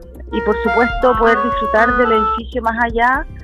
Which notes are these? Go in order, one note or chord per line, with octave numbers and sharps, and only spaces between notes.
A#4
F5
A3
B3
C#5
B3
A4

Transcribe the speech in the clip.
y por supuesto poder disfrutar del edificio más allá,